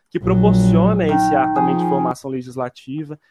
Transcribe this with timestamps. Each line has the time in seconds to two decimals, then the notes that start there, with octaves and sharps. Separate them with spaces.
0.22 A#1 F#3
1.09 D#3
1.56 F3 G#4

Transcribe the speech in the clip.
que proporciona esse ar também de formação legislativa.